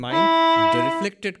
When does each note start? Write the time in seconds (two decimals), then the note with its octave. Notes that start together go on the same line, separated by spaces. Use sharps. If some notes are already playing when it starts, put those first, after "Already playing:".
0.11 E4